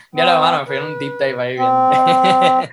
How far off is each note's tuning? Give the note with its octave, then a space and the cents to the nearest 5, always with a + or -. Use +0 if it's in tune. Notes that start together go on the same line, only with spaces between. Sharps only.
C4 -40
B4 -25
C4 -15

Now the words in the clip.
Ya la mano, me fui en un deep dive ahí bien.